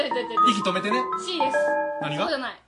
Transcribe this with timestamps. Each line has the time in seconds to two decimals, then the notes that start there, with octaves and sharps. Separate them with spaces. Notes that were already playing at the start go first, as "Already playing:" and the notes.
0.11 E4
0.37 D#6
0.62 C6
0.91 F#4
1.12 E6
1.40 A5
1.54 D5
1.68 D#4
2.01 D4